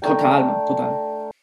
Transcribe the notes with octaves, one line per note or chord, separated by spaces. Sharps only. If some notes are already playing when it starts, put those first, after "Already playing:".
A3 D4 A#4 G5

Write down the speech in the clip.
Total, Mann, total.